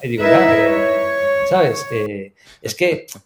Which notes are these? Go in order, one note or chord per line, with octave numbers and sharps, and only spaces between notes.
D#4 E4 A#4 B4 E5
C#5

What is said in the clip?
Y digo, ya, pero. ¿Sabes? Eh, es que